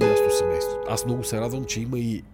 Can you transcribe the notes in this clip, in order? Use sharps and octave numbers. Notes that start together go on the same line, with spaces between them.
G#4 B4 A5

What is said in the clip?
място семейството. Аз много се радвам, че има и